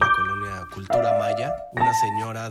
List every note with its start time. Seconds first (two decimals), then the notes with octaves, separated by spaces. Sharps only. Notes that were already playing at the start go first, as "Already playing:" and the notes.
0.01 D6 G6
0.90 D5 E5 F5
1.77 A5 A#6